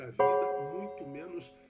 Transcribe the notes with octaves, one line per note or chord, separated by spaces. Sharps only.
G#4 C#5 F#5 B5